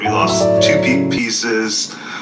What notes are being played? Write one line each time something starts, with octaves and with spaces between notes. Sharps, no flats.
A2 F#5
E5
F#3
E5
A2 D5
A2 C#5
F#3
C#3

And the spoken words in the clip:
We lost two peak pieces.